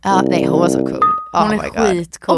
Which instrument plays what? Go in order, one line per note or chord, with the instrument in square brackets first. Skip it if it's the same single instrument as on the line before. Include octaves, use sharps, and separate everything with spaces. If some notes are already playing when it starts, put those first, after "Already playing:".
[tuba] C2
[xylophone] D#6